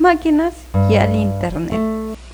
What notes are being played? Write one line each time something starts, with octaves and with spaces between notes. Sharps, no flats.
G2
A3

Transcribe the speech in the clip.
máquinas y al Internet.